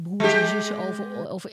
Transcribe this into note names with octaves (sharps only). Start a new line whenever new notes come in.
G#3 G4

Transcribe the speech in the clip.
broers en zussen over, over